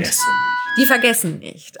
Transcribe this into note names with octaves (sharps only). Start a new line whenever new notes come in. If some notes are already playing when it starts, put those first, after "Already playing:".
B5 F#6
G#6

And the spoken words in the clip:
Die vergessen nicht. Die vergessen nicht.